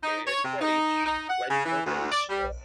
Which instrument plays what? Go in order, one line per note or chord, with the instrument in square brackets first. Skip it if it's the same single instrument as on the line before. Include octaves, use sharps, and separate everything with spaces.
[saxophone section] D#4
C#5
C3
D#4
D#4
F#5
C#3
E3
D2
D5
G3